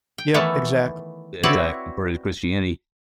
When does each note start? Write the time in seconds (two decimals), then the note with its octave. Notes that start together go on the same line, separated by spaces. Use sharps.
0.18 G5
0.34 D#3 E3 A3 B3 A4 C#5
1.43 C4 E4 F#4 B4 C#5 D5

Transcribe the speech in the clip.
Yep. Exactly. Uh, converted Christianity.